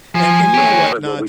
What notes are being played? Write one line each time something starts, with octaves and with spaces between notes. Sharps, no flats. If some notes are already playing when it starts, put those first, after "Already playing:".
F3 G#5
G4 C#5